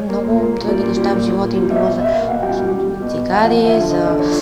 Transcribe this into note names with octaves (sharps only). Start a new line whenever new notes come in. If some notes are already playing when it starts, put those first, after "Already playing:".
Already playing: C#5
A#3
A#2
A#3
A#2
G3 D5
A#2
G3
A#2
A#2
A#2
G3
B2 E5
B2 D#5
B2 E5
A#3 F5
B2 F#5
G3 G5
G3
G3
G3
B2
B2
F3 F#5
F3 F5
F3 E5
D3
D3 D#5
D3 D5
F3 C#5